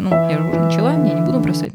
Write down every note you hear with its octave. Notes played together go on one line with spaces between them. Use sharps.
E3 E5
E3
D3
D3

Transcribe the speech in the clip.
ну, я же уже начала, я не буду бросать